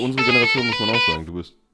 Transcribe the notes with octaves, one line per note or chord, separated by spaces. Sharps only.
A4
G#4
A4
A#4
B4
B4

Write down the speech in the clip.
unsere Generation, muss man auch sagen, du bist